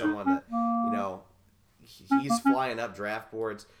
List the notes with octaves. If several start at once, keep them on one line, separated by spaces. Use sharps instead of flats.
D#4
C#4
A#3
C#4
A#3
C#4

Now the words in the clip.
someone that you know he's flying up draft boards.